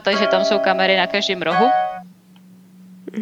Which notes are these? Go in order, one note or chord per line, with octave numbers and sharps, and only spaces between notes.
C#4 E4 G4 D#5
C#5 D#5 F#5 B5